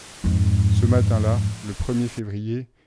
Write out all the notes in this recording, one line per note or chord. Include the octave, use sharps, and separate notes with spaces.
F2 G#2